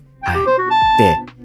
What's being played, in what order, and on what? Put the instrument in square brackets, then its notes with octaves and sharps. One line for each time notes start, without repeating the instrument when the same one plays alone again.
[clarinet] G5
G4
C5
F#4
A5